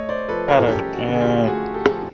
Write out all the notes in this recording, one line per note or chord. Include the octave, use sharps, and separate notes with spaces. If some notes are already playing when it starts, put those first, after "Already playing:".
Already playing: A3 C#5 D#5
C5 D5
F3 A4 B4
G#4 A#4
C#4 G4 A4
F#4
D3
G#4
F4 G4
A3 F#4 G#4
G4 A4
F3